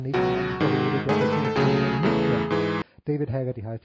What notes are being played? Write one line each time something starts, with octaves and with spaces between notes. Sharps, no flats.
C#2 B2 F#3 F#4
G#2 D#3 G#3
G#2 D#3 A3 G#4
B4
A4
A4
C#2 C#3 F#3 A3 G#4
E2 C#3 E3 A3
G#2 E3 G#3